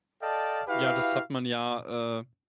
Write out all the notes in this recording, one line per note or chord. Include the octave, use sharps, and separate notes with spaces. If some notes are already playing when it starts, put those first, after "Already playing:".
A4 D5 D#5 F5 G5 A5
E4 F#4 G4 B4 F5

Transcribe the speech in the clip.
Ja, das hat man ja, äh,